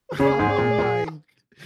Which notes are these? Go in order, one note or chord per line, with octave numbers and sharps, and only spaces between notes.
C#3 C#4 G#4
G#2 G#3
A#2
A#2